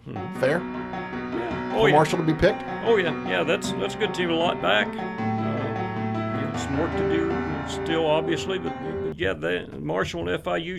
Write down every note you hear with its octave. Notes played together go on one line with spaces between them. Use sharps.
F#3
B2
B1
B1
F#3
B2
B1
B1
C4
F#3
B2
B2
C4
F#3
B2
B2
F#3
B2
C2
C4
F#3
B2
C2
C4
A3
F#3
A2
E4
A3
F#3
A2
E4
B2
E2
F#1
G3
B2
E2
F#1
G3
C4
G3
B2
B2
C4
G3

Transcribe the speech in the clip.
Mm-hmm. Fair. Yeah. Oh, For yeah. Marshall to be picked. Oh yeah, yeah. That's that's a good team. A lot back. Um, you know, some work to do still, obviously, but but yeah, they, Marshall and FIU